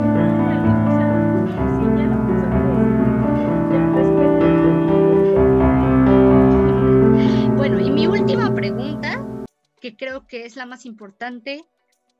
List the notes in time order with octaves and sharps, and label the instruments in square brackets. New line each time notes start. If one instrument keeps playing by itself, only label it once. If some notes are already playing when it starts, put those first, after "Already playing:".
Already playing: [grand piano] A2 B3 D4
E3
B3
A2
D4
E3
F#3
C2
A3
B2
F#3
C2
A3
B2
D4
E3
E3
G3
D4
E3
E3
G3
G3
C2
C2
C3
G3
C2
C2
C3
A3
B2
B2
F#3
A3
B2
B2